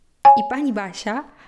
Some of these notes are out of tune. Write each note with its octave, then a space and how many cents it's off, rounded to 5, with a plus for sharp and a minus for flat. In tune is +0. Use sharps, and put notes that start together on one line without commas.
C#5 +0 G#5 +0